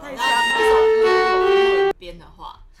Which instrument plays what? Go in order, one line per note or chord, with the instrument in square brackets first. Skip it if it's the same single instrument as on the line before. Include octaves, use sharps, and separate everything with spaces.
[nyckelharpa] A#5
A4
F#4
G4